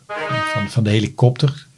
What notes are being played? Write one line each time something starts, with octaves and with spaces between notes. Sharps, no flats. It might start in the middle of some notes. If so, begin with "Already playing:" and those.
G#3
D#3
G#3
D#4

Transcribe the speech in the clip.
van, van, van de helikopter.